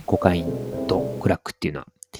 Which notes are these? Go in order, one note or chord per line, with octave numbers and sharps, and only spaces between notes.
D5
C2 C5
B2 G#3
C2 C5
B2 G#3 D5